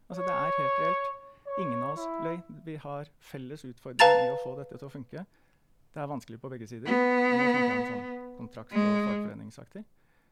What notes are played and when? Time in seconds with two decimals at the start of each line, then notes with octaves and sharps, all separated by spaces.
0.14 C#5
1.47 C#5
1.97 E4
3.99 B4 F5 A5 A#5 A6 F7
6.86 B3
8.72 G#3